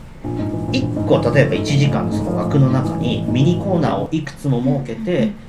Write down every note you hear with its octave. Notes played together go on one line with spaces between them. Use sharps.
A#1
G#2
E3
A#1
A#1
G#2
E3
A#1
A3
G#2
F3
A1
A3
G#2
F3
A1
A1
G#2
E3
A1
A1
G#2
E3
A1
G3
C#3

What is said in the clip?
1個例えば1時間のその枠の中にミニコーナーをいくつも設けて、うんうんうん。